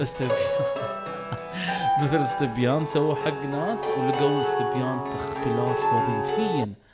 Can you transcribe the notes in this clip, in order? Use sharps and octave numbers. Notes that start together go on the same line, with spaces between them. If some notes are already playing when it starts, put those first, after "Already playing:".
Already playing: E3
B3
B4
C#5
E3
G3 E5
E3
B3
E3 G5
G3
E3
A3
C#3
F#3
C#3
A3 G5
C#3 F#5
F#3
C#3
A3
C#3 G5
F#3
A5
C#3
A3 F#5